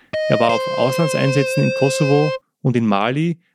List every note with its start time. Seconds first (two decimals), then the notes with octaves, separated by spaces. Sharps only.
0.14 D#5
0.49 C5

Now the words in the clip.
Er war auf Auslandseinsätzen im Kosovo und in Mali